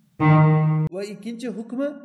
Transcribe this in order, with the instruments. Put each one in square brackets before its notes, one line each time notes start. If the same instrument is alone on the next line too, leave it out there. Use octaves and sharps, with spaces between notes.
[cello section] D#3